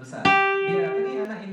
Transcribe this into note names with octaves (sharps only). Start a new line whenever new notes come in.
G4